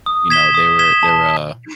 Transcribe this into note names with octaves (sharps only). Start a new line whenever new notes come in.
D#6
G#6 B6 E7 G7
D#6
G#6 B6 E7 G7
A5